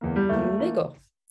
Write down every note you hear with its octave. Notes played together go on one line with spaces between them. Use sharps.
E2 E3 A#3
G3
E2 E3 A3 A#3
E3 A#3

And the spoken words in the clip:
D'accord.